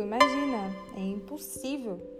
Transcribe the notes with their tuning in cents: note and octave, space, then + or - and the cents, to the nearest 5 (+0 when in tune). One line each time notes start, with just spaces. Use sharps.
D5 +0 C6 -25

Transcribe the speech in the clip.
Imagina, é impossível,